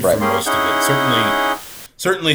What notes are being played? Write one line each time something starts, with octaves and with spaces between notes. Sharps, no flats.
A#3 C#4 G4 G#4 C6
C#4 D#4 E4 G#4 F#5 G6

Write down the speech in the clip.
right. for most of it. Certainly, certainly